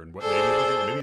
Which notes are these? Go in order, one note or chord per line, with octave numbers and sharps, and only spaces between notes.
G#4 A4 C5 D5